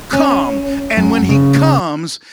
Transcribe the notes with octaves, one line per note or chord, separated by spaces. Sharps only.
C#4
F#2
C#3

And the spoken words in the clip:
come. And when he comes